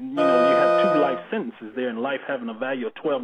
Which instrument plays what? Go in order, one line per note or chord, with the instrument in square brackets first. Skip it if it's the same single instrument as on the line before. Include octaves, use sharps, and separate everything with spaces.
[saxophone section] F3 B4 D#5